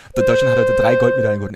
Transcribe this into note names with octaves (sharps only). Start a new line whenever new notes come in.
C5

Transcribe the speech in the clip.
Deutschland hat heute drei Goldmedaillen gewonnen.